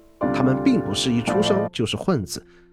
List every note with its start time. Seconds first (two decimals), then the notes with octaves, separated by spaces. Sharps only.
0.21 D2 C3 G3 D4 F4 D5
1.27 A2 F3 A3 D5
1.46 D5
1.53 D#5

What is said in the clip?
他们并不是一出生就是混子，